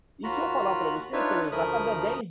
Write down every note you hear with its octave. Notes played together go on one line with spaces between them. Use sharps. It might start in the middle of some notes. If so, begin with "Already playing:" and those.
D#2 F4 F#4 A#5 B5
D4 D#4 F4 B4 C#5 E5
D2 F3 A3 A#4 B5 D#6